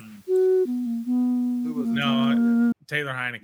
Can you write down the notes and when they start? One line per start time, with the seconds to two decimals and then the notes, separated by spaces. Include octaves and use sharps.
0.28 F#4
0.67 B3
0.86 A#3
1.05 B3
1.75 B3
1.84 A#3
2.03 A#3